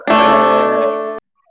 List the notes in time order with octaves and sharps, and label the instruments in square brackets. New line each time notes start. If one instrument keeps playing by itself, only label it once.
[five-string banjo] A3 D4